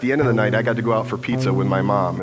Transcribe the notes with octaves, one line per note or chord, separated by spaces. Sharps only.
B2
C3